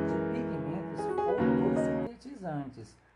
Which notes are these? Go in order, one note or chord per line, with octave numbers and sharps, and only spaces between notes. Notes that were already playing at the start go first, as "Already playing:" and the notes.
Already playing: F#2 E3 G#3
A#4
G#4
F#4
G#4
B4
D#2 C#3 F#3 A#3 C#4
D#5